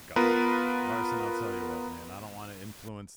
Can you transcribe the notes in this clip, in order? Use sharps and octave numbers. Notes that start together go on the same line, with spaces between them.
B3 F4 A#4 B4